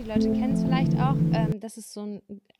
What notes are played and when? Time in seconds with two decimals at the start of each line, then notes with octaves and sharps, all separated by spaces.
0.16 A3 C4
0.33 A3
0.51 F3
0.67 E3
0.84 D3
1.02 D3
1.19 E3